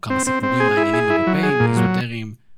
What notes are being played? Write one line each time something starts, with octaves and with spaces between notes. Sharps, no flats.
C4
C4
C4
G#4
E4
G#4
E4
F#3
G#4
A#2
F#3